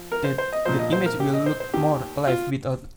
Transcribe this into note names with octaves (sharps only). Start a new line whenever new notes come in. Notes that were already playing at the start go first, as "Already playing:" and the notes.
Already playing: F3
A#4
C5
C5
D#5
A#1 A#2 F3 C5
D#5
C5
A#4
G4
D#5
C5
C5
D#2 D#3 G4
F4